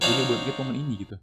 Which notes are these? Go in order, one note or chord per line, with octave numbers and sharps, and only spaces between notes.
F#3 C4 D4 D#4 F5